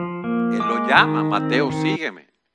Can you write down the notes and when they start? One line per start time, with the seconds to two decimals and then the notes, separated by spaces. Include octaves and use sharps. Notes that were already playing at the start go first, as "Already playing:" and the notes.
Already playing: F3
0.24 A#3
0.60 G#3 D6
0.96 D#3
1.33 C4
1.70 D#3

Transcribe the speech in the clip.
Él lo llama, Mateo, sígueme.